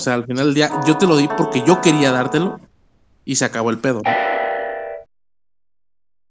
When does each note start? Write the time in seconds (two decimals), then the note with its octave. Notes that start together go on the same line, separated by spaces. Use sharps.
0.69 C#3 B3 D#4
1.30 A3
1.66 A3 B3 A4
4.06 A#4 B4 D5 E5 F5 G5